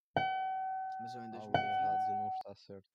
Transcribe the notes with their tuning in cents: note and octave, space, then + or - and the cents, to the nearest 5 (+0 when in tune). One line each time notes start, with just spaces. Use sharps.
F#5 +45
F#5 +30